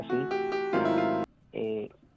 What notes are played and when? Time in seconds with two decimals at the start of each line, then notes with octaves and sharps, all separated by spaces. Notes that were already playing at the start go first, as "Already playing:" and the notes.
Already playing: C3 E3 A3
0.10 F#4
0.31 G4
0.52 G4
0.73 G#2 D#3 F#3 A3 C4 F4
0.85 E4
0.98 F4